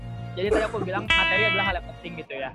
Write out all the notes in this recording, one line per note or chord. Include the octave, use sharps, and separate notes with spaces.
E4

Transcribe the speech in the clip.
jadi tadi aku bilang materi adalah hal yang penting gitu ya.